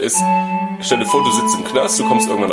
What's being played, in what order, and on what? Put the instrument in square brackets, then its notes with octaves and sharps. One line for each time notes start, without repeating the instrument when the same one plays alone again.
[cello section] F#3 [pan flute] A5
[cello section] G3
[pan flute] G#5
B5
[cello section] A3
A3
[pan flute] A5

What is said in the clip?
ist, stell dir vor, du sitzt im Knast, du kommst irgendwann